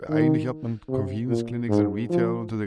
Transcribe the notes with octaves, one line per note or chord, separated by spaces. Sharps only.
D#3
C3
A#2
G#2
F3